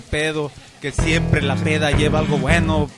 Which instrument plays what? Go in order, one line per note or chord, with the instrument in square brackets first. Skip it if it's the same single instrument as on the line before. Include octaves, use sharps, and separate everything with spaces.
[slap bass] E1 E3
G#2 F3
D#1 C2 G2 A#2
D#3 G3
G#1 F#2 G3